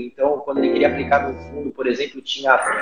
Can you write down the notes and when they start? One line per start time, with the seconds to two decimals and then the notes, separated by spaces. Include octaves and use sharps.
0.55 A#3 F4 G4 A#4 C5 D5
0.82 E2 D7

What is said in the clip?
Então, quando ele queria aplicar num fundo, por exemplo, tinha,